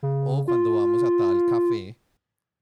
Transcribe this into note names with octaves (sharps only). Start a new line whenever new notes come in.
C#3
F4